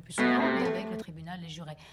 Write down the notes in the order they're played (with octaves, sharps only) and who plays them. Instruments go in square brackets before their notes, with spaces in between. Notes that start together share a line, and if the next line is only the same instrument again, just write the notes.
[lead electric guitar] B2 [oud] A3
[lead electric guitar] C3
[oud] B3
A3